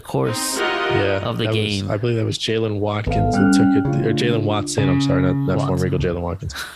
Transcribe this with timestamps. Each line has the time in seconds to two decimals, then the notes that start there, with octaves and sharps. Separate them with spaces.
0.25 C4 D#4
0.56 E4 F4 G4 A#4 D#5 F#5
3.06 G#1 D#3 B3 A4 F5
3.33 G3 C#4 G5 F6 F#6
3.85 C#3 A3 D4 F4
4.79 C#3